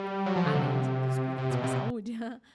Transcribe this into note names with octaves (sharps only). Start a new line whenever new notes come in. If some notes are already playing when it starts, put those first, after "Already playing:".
Already playing: G3
F#3
F3
D3
C3
C3
B2
C3